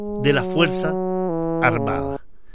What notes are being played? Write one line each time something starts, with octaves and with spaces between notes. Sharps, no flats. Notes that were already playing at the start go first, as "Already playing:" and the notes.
Already playing: G#3
F#3
E3
C#3